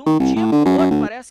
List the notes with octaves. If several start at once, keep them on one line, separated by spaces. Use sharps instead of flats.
D#3
C2
A2
D3
F#2
F#2
D2